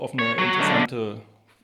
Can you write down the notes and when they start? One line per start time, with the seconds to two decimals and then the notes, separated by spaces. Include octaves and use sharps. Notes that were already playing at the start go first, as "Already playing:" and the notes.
0.19 C#5
0.38 F#3
0.59 C#2 D3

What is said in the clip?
auf eine interessante